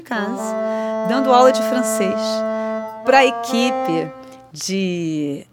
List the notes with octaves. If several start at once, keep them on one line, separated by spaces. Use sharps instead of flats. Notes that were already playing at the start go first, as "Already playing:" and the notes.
G3
A3
A#3
C4